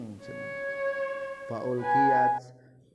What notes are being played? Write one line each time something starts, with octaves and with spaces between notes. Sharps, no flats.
C#5
B4 G#5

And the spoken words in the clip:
senang faul kiat